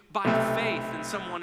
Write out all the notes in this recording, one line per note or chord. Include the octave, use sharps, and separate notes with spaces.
B1 C3 A3